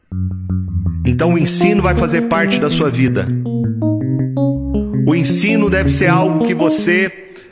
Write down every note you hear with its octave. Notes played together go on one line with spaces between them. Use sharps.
F#2
F#2
F#2
E2
E2
B2
F3
F3
F4
D2
A#3
A#3
G3
B3
E3
B2
B2
B2
A#3
A2
D#4
C3
C3
C#4
C2
G#3
C3
C#4
F3
C#4
D#2
C#3
E3
D#4
A#3
D#4
G#3